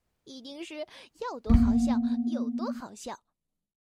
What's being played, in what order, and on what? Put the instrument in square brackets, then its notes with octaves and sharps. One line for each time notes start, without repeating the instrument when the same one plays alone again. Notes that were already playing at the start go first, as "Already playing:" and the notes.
[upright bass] A#3 B3